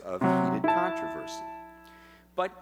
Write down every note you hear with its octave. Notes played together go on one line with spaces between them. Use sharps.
C3 F#3
E4 A5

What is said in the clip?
of heated controversy. But